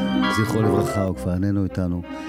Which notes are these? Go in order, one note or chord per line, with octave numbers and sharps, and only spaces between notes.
B5 C#6 D6 F6 G#6 B6
B1
C#3 A#3 F4 G4
E5